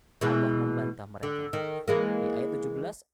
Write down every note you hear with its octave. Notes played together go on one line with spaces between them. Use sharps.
B2 E3 G#3
D3
D#3
E3 G#3 A#3